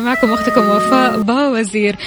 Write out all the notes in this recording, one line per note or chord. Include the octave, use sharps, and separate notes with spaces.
E5
A3 D#5
F#3
A3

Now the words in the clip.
معكم أختكم وفاء باوزير.